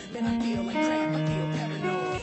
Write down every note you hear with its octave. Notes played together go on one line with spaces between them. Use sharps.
A#3
D#4
D#3
F#4